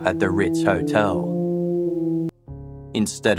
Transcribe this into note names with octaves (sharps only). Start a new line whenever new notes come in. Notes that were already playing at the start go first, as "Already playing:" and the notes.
Already playing: E3
E3
D3
F3
E3